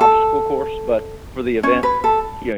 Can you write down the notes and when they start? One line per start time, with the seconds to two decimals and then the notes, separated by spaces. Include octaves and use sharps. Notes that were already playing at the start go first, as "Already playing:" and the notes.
0.01 A4
1.63 C#4 C#5
1.83 B4
2.04 A4